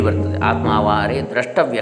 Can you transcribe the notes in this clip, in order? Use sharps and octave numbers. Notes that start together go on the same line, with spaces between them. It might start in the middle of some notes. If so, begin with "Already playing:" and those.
Already playing: F#2 D#3
G#3
D#2
D#2